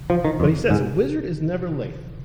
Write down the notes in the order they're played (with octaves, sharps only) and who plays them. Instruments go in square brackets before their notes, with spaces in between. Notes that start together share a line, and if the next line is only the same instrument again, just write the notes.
[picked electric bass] F3
D#3
F2
G#2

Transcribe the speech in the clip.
But he says, A wizard is never late.